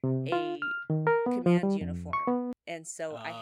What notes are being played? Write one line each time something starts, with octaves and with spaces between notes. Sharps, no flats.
C3
F4
F6
D#3
A#4
B3
F3
G3
F2
C#6
B3